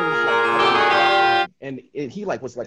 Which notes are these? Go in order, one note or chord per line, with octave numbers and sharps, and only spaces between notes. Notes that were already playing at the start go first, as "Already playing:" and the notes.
Already playing: G#4 A#4
A#2
A#2
A#2
F#2 G4 A4
D#3 F#4 G#4
G3 F4 G4
G3